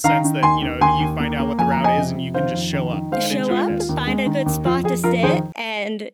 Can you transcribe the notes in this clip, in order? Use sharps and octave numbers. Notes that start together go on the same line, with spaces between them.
D#3 F5 A#5
D#3
D#2 G#5 C6
D#2
D#2 G#5 C6
D#2
A#3
A#3
F2 G#5
A#5
F2
D#5 G#5
C3
F2
D#3 C5 F5
F2
D#3
D#3
G#3 C5 F5
G#3
G#3 F4
D#2
D#2
G#3
D#3
D#2
F2 F4
F2 G#4
F2 F4 A#4
D#3 G#4 C5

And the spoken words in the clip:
sense that you know you find out what the route is and you can just show up and show enjoy up, this. find a good spot to sit, and